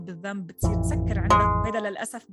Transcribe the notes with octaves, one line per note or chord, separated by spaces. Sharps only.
A1 F2 E3
G#3